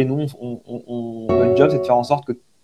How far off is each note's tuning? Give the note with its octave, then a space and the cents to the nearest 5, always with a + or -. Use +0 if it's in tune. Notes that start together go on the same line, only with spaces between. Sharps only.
F#4 +0 C#5 +5 E5 +0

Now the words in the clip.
Et nous, notre job, c'est de faire en sorte que